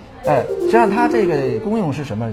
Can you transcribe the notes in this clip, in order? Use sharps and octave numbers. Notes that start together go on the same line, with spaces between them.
C5
A#4
G4
F4
F4
G4
D#4
F4
F4
G4
A4